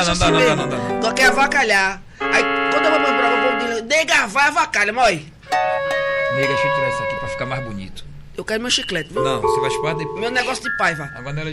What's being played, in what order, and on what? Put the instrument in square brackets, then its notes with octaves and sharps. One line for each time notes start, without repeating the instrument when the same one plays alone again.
[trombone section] A1 D#4 [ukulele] F#4 G#4
[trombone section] G3 B3 [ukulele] D#4 F#4 C5
[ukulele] G4
G#4 C#5
[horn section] C#4 G#4 A4 F5
[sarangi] C#5 [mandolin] D#5 F#5 A5
[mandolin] D#5
B5
[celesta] F7 F#7
G4 A4 C5 C6
F#4 G#4 A4 A5 B5 C#6
F6 G#6 A6